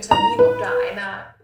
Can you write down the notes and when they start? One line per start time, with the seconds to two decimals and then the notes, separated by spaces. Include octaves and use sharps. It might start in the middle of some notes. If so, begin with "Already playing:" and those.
0.11 A#5
0.39 B4